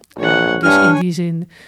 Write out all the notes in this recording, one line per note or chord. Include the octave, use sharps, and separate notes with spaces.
A#1 C#5 F#5
G2 D4 C#5 G#5 F6